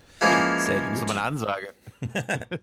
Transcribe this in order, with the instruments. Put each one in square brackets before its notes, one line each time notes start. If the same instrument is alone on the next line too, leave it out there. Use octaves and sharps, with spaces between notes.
[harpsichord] E3 F3 G#3 A#3 C#4 F4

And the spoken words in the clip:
Sehr gut. Das ist mal eine Ansage.